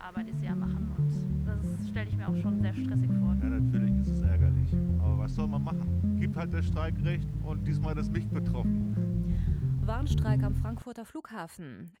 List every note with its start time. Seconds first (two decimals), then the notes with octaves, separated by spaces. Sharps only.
0.17 A3
0.33 D3
0.49 F#3
0.65 D2
0.81 A3
0.98 D3
1.15 F#3
1.30 D2
1.47 G#2
1.63 F3
1.79 G#3
1.95 G#2
2.12 G#2
2.28 F3
2.44 G#3
2.60 G#2
2.77 C4
2.94 B2
3.09 G3
3.26 C#2
3.43 C4
3.59 B2
3.74 G3
3.91 C#2
4.07 F3
4.24 E2
4.40 C3
4.57 E1
4.72 F3
4.89 E2
5.06 C3
5.22 E1
5.37 G#3
5.54 C#3
5.71 F3
5.87 F2
6.04 G#3
6.19 C#3
6.36 F3
6.52 F2
6.68 A1
6.85 G2
7.01 D3
7.17 A1
7.34 A1
7.50 G2
7.67 D3
7.82 A1
7.98 G#3
8.16 A2
8.32 F3
8.47 A1
8.64 G#3
8.81 A2
8.97 F3
9.14 A1
9.30 E1
9.46 D2
9.62 C3
9.78 E1
9.94 E1
10.10 D2
10.27 C3
10.43 E1